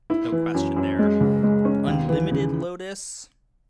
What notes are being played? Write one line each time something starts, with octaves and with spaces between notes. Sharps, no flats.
E4
E3
F#2
F#2
G#3
C#2
G#3
C#4
D#2
E3
C#3